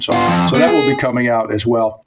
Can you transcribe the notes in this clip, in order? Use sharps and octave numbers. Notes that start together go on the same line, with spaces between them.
B3 F4
F2
B3
G#4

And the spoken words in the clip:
So, so that will be coming out as well.